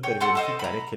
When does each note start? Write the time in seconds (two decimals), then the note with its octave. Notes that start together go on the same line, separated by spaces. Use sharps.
0.03 C#5 G5
0.20 A4 F#5 C6 C#6
0.35 A4 C5 D#5
0.59 A#5 B5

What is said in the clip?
per verificare che